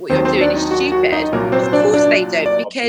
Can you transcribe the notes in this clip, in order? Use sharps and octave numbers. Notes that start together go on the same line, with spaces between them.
D#2 D#3 F#3 C4 C5
C4 C5
D4 D5
D#4
F#4
F#4
D#4 D#5
C2 A#2 F#3 A#3 A#4
C4 C5
C5
D4 D5
D4 D5
D5